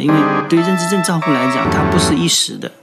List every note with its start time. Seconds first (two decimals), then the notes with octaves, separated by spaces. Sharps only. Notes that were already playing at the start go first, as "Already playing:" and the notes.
0.09 D3 G3 C4 D4 D#4 G#4
0.57 E5 A5
1.22 C#5 E5 A#5 D6
1.65 E2 G2 F#3 A3 C#4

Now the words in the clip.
因为对于认知症照护来讲，它不是一时的。